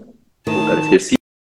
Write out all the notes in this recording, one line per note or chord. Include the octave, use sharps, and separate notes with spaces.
A2 D#3 A5